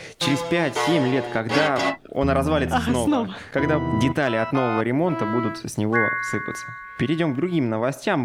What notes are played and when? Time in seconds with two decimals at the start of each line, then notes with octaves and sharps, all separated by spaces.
0.21 E3
0.75 A#2 A4
1.49 G2 A3 C#4
1.76 F2 A#2 E5
2.23 E2
3.58 E2 C3 D#3 B3 E4 B5
4.27 E5 B5 E6
4.55 F5 F#5 A5 C6 D#6
5.07 E4
5.93 C#6 F#6 G#6 A#6 C7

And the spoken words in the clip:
через 5-7 лет, когда он развалится а, снова, снова, когда детали от нового ремонта будут с него сыпаться. Перейдем к другим новостям.